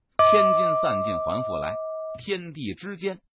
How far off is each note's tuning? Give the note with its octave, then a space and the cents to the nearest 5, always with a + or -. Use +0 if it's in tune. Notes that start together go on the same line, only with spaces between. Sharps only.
D#5 +35 D6 +0